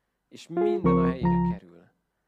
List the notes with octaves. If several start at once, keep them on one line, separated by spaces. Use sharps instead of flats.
F4 G#4
C#2 F3 C4 A#4 C#6
C#2 F3 A#5